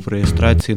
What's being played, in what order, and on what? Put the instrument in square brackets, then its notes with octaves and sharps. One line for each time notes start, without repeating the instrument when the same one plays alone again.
[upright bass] E2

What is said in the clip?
в реєстрації